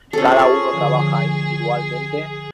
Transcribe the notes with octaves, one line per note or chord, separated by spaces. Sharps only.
C#4 F4 G#4 A4 C5
D3 F3